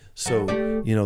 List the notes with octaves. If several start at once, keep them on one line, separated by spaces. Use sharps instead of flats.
F#3 A4
A3 G4 D5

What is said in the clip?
so you know